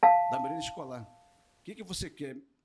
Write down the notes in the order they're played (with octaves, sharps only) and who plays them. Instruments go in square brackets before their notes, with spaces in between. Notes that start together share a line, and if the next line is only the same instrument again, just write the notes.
[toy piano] F5 A5